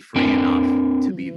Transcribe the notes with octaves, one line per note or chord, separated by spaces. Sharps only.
C4 D4 A#4 G5 G#5